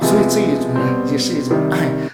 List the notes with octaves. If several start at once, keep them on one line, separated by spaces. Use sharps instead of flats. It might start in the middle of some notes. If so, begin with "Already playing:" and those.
C3 F3 G#3 B3
B2 G3 C4
C3 D#3 G3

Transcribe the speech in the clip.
所以这一种呢也是一种爱。